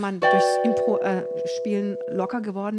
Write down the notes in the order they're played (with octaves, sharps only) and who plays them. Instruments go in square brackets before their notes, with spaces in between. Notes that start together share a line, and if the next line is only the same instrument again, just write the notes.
[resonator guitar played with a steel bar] F#4 D5 G5 [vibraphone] B4 E5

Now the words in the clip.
man durchs Impro-Spielen äh, locker geworden